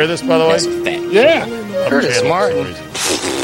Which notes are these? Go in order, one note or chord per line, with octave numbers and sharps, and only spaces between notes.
C4
D5
F4
C#5
B3
B4
B4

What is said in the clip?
hear this, by the way? That's a fact. Yeah. Up Curtis Martin.